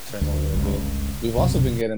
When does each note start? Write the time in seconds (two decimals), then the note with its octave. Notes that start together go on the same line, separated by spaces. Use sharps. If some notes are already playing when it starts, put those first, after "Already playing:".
0.21 D2
0.54 G1 C#2
1.38 B1 F#2 C3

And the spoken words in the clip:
Turns out real good. We've also been getting